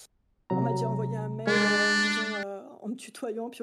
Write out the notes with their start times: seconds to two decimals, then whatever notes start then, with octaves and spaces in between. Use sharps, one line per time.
0.50 C3 F#3 A#5
1.47 G#3 D4